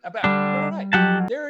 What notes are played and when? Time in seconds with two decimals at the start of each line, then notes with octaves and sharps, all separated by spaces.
0.24 D3 G3 D4
0.93 F2 F#3 G4 F#5 A5